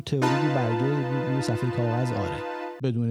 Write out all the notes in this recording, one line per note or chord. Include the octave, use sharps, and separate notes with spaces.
D#4 F4 B4 A5